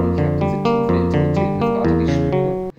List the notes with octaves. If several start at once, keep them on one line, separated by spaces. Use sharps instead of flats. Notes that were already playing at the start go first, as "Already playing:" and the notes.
Already playing: F2 A#3
D3
G3
A#3
F2
D3
G3
A#3
E2
C#3
F#3